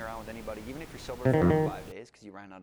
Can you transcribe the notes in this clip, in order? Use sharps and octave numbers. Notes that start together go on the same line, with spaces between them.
C3
D#3
F2
D#3